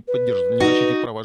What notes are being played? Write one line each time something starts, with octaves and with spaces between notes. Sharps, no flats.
B4
D#4 F#4